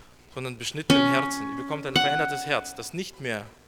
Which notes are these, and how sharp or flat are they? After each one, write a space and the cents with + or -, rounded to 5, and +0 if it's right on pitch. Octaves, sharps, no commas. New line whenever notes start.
C#4 +10
F#5 +5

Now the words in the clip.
sondern beschnitten im Herzen. Ihr bekommt ein verändertes Herz, das nicht mehr